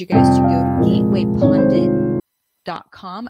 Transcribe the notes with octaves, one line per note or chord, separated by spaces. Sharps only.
F2 C3 G3 G5
F5
C2 A#2 F3 G#3
C2 C3 D#3 G#3 C#5
C5
F4